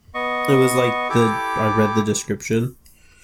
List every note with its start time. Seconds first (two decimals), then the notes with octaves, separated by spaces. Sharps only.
0.15 B3 D#5 C#6
1.10 E4 G4 A4 D6